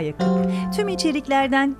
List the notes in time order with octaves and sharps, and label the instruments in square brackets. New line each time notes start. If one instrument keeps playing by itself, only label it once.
[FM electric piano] F#3 F#4 G4 C5 F5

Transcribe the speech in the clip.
yakın. Tüm içeriklerden